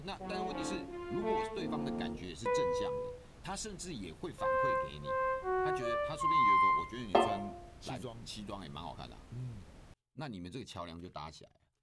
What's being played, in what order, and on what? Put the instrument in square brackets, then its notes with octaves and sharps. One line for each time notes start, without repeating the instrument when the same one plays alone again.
[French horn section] E2 F#3
D#2 G#2 D3 F3 C#4
F4
A3
F2 D#3 A#3
[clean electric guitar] B4
[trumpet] C5
C5
F#4
D5
C6
[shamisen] F4 E5